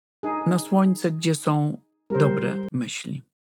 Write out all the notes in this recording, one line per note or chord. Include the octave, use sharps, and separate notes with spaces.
D#4 G#4
G3 A#4 C5